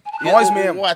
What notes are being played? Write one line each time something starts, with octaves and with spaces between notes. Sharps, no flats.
G#5
A5
F#6
A5
G#5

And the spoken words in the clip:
Nós mesmo.